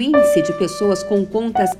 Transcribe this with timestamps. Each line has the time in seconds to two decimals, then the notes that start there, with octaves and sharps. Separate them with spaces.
0.14 D5
1.55 F#5